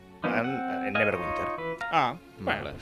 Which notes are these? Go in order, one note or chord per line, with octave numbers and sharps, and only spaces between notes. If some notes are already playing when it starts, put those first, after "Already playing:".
F3 A#3 B3 C#4 D#4
C4 F#5
D#5 F5 G#5
D#4 F4 C#5 D#5
E3 B4
F5 A#5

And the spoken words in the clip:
en, en Neverwinter. Ah, bueno, Vale.